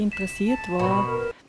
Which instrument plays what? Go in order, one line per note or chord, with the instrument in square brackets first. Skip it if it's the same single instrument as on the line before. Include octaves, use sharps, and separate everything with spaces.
[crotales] B6 E7
[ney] A5
[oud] B2 [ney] B5
[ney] A#4